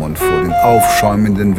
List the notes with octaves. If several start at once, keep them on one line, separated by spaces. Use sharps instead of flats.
F#4
F5